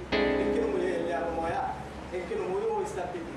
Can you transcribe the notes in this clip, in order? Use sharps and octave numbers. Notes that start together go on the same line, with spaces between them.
G#3 C4 D4 E4 G#4 A4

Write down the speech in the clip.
يمكن مو اللي أبو مويا يمكن مو يستبدل.